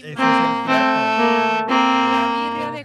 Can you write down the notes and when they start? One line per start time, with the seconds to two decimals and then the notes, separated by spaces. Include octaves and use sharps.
0.18 A#3 C4
0.68 A3 C4
1.18 A#3
1.69 A#3 C4